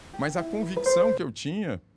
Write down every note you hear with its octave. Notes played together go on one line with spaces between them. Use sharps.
G4
E4
B4
B4
A4 C5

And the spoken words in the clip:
Mas a convicção que eu tinha